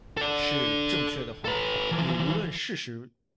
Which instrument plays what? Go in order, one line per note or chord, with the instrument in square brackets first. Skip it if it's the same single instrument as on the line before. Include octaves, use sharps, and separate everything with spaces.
[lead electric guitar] A4 D5
A4 B4
E3 F3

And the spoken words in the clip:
是正确的话，你无论事实。